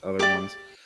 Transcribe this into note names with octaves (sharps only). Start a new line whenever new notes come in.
G4 D5 D6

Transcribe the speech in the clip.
other ones.